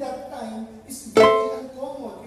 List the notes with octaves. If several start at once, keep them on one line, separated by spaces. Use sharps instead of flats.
A4 E5 C6